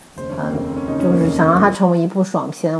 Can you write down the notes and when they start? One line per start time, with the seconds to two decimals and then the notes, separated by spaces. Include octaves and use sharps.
0.17 F1 D#2 C#3 C5
0.30 C#4
0.40 C4
0.52 F1 D#2 C#3 A#3
0.65 C4
0.76 C#4
0.88 F1 D#2 C#3 D#4
0.99 C#4
1.12 A#3
1.24 F1 D#2 C#3
1.59 A#2 F3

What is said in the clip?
嗯就是想让它成为一部爽片？